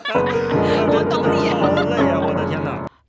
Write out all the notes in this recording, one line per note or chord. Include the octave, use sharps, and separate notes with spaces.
F#1 B3 B4
A#4
F#2 D3 F3 G#3 A#4
A#4
F#1 A4
A#4
F#2 D3 F3 G#3 A#4
A#4
F#1 D4 D5
F#2 D3 F3 G#3 C#4 C#5
F#1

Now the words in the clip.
我懂你，好累啊！我的天哪！